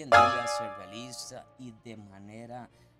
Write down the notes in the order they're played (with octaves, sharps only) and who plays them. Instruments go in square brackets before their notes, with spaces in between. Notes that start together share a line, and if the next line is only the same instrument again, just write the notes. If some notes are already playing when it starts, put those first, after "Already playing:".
[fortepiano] D5 F5 G#5 D#6 E6